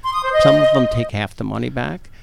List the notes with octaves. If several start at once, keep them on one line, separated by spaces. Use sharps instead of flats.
C6
D#6
C5
D#5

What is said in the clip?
some of them take half the money back.